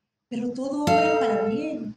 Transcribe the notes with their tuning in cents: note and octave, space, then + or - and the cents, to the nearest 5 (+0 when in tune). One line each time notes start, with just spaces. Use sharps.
A4 +10 F5 -20